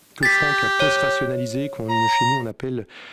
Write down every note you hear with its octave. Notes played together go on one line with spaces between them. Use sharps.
G4 A6 B6
C#5
A#5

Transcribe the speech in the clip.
que Franck a post-rationalisé, qu'on chez nous on appelle,